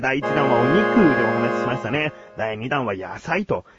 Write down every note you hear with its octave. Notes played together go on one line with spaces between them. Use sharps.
A#2 G#3 G#4 C5 C#5 C6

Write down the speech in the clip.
第1弾はお肉でお話ししましたね。第2弾は野菜と。